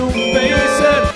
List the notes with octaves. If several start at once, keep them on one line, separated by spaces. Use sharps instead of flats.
F#3 A3 A#3 C5 D7 D#7 G7
C#4 D5 D6 G6 A6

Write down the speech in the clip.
un phaser,